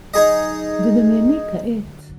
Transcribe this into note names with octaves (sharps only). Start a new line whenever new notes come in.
D#4 G#4 D#5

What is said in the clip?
ודמייני כעת,